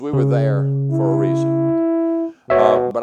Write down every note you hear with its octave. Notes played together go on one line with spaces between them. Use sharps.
C#3
E4
B2 C#5 E5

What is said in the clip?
we were there for a reason. Uh, but